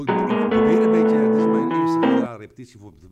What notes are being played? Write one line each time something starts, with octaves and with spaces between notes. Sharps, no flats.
B2 F#3 G#3
G#3 A#3
B2
A3 B3
B2
B2
E3
E3
A2 A#3 C4